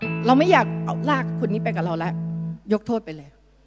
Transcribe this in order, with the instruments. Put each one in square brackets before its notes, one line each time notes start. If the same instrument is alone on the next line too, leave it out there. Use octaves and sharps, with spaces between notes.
[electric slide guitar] E3 A3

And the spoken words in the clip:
เราไม่อยากเอาลากคนนี้ไปกับเราแล้วยกโทษไปเลย